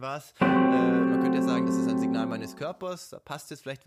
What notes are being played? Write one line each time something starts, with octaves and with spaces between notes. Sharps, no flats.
F#3 A3 C4 F#4 G4